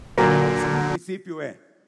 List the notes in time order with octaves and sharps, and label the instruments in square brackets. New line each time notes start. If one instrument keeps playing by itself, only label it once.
[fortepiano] A#2 F#3 A#3 [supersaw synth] D3